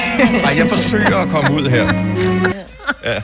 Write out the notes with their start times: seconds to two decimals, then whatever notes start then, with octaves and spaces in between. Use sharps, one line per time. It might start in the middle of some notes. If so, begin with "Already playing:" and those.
Already playing: D#2 D#3 F#3 B3 B4
0.70 G#2 F#3 C#4
1.67 G#2 F#3 C#4 D#4
2.16 F#3 F#4